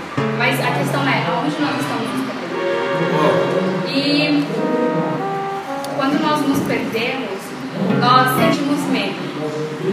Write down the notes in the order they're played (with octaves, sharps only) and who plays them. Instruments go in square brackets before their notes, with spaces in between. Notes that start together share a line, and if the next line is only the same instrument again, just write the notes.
[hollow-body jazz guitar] C#3 A3
[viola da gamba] B2 C#4 D#4 [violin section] D5 B5 E6
[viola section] F4 G4 A#4 C#5
[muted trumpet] D#4
G4
C#4
[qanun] C#3
[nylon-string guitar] A#3 E5 [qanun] A#4 C#6